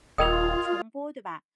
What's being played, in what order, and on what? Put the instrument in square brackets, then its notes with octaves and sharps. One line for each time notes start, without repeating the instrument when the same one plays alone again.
[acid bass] D#1 [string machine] F4 [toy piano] A#4 D#5 G5 [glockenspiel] D#6 G#6 F7